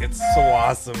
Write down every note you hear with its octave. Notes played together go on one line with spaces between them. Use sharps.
F5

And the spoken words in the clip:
It's so awesome.